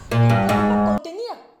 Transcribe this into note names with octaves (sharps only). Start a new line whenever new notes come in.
A#2
G2
G#2